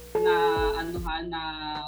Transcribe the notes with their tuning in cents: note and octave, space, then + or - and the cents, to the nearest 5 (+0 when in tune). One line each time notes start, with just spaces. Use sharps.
A4 -35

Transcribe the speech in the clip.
na ano ha na